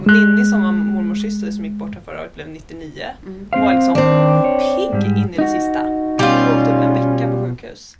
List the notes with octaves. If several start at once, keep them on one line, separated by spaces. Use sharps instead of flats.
G#3 F#6
C4 C5 F5
D#3 C4 D4
C#5
G#2 G3
D#4 F#4
B2 G3 C#4 F4